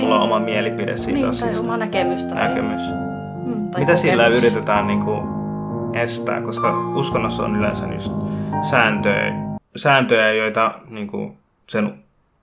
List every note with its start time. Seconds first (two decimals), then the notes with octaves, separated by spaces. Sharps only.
0.04 F3 D5 F5
0.51 A#2
0.98 A#1
1.45 F3
1.92 F2 D#5 G5
2.39 F2 F5 G#5
2.87 G1
3.34 F3
3.81 G#1 G5 A#5
4.28 G#1
4.69 A#5
4.75 G#1 G#5 C6
5.23 G#1
5.69 A#2
6.17 A#2
6.57 D6
6.63 F3 G#5 C6
7.11 A#1
7.59 G2
8.05 G#1
8.52 D3 G5 A#5
9.00 G#1